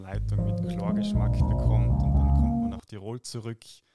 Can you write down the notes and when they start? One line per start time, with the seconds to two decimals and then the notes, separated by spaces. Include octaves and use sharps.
0.13 G#1
0.38 F3
0.64 F3
0.89 G#3
1.14 A#1
1.39 A#1
1.65 A#1
1.90 C#2
2.14 C#2
2.39 A#3